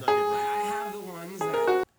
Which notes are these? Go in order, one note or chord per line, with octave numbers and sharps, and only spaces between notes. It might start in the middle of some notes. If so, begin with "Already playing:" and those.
G#4
G#4
A#4
F#4